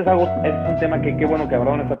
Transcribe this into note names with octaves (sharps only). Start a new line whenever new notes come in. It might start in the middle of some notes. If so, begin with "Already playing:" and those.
F#2 F#5
E5
E3 B3
D#5
C2 E5
C3 D#3 F#3 B3
C2 F#5
B2 G3 B3